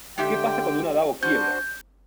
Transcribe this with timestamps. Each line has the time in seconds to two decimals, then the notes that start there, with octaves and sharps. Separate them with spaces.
0.18 D3 G#3 G4 E5 G5
1.23 C#4 D4 F#4 C5 G6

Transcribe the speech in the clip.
qué pasa cuando una DAO quiebra.